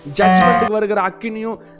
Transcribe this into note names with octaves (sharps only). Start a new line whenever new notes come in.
F#3
F3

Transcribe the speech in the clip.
ஜட்ஜ்மெண்ட்டுக்கு வருகிற அக்கினியும்